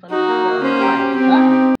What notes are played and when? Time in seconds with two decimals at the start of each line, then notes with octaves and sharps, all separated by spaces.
0.11 D#4 F#4
0.28 A#3
0.45 A#3
0.63 C#4 C5
0.80 G4
0.98 G4
1.16 C4 G4
1.33 D#4
1.50 G4